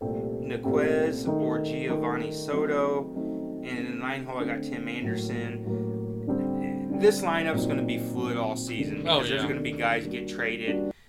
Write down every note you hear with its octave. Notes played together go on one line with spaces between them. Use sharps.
C2 A#2 A3 C4 G4
C2 A#2 A3 C4 G4
D#3 A3 D#4
D#3 A3 D#4
F#3 A3 C4 D#4
F#3 A3 C4 D#4
D3 A3 C4
D3 A3 C4
A2 F#3 A#3
A2 F#3 A#3
D3 G3 C4
D3 G3 C4
A#2 F#3 C4 D#4
A#2 F#3 C4 D#4
D2 C3 D#3 A3 D4
D2 C3 D#3 A3 D4
G3 A#3 D4 F#4
G3 A#3 D4 F#4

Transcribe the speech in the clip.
Narvaez or Geovany Soto. And in the nine hole, I got Tim Anderson. This lineup's going to be fluid all season because Oh, there's going to be guys get traded.